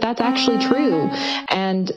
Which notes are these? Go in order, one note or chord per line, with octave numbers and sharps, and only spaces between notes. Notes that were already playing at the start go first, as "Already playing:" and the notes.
C4
C#4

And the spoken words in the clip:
that's actually true and